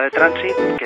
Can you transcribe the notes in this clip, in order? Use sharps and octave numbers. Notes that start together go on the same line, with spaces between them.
A4
F2 B4
B4
E3 B3 D4 A4